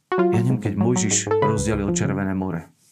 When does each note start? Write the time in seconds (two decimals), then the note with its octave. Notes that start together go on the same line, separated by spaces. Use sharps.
0.12 F#4
0.18 F#3 F4
0.34 F#3
0.50 G#2
0.65 G#2
0.81 F#3
0.96 F#3
1.11 G#2
1.27 G#2 A4
1.42 C#3 B4
1.58 C#2
1.73 C#2
1.88 F3
2.04 C#3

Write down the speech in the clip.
ja neviem, keď Mojžiš rozdelil Červené more,